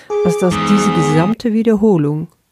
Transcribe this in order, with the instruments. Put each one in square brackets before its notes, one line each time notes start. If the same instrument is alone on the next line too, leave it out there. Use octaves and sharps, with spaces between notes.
[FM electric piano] G#4 [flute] D6
[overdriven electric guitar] E2 [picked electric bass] G#2 [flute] D#6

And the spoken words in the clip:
als dass diese gesamte Wiederholung